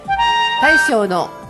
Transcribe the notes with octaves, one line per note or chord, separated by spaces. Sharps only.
G5
A#5
G6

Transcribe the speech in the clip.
大将の